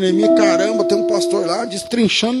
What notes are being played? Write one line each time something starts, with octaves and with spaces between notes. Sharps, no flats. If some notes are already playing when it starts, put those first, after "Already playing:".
E4
E5
C4
F4
F4
F4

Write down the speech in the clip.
Neemias. Caramba, tem um pastor lá destrinchando